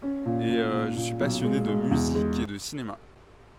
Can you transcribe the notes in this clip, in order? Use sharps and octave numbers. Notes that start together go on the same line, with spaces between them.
C#4
A#2
A#2
A#2
A#2
B1
G#3
G#3
E2
G#3